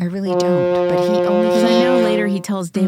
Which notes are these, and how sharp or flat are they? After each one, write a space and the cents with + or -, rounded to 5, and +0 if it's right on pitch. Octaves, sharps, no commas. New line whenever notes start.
F3 +30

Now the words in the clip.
I really don't. But he only Because I know later he tells mm-hmm.